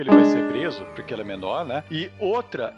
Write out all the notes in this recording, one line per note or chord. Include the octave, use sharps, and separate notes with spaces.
G#3 D4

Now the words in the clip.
ele vai ser preso, porque ela é menor, né? E outra